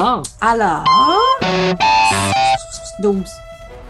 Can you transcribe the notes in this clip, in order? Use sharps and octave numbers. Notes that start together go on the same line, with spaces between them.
C6
F3 F#4
G5 A5
G2
E5 G5